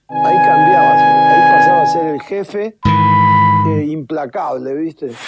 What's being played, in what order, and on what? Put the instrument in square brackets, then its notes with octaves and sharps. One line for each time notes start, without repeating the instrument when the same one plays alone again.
[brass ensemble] C3 D#3 B4 D5 G#5
[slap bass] G#2 D#3 E3 [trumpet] B5